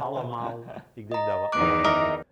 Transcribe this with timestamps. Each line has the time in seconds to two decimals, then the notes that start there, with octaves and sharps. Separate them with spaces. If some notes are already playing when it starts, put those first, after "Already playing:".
1.12 D#5 A#5
1.52 E2 D#3 D#4 D6 F#6 D7
1.84 A#4 D#5 E5